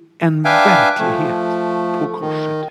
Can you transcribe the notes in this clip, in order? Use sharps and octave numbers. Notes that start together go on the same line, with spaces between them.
D4 B4 E5 F5 G5 G#5
F3 A3
D#3